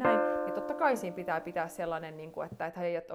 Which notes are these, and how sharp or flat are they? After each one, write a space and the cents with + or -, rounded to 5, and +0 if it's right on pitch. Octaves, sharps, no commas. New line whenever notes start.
D4 +30 F4 +0 C5 +5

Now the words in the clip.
ja näin, niin totta kai siinä pitää pitää sellainen, niin kuin, että, että hei, että